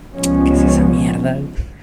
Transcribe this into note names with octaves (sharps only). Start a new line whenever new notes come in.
C#2 F3 G3 G#3 B3 C#4